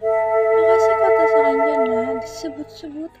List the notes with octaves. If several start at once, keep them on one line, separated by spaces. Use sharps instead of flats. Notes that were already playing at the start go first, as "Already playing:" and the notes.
A4 E5